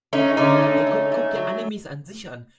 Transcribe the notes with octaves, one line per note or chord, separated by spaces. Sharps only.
A3 C#4 D#4
D3 C#4 D#4
A3
A3
A3
F#3